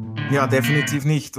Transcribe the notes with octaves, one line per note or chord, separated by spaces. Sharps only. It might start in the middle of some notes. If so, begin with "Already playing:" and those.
Already playing: A2
D3
C3
A#2
C3
A2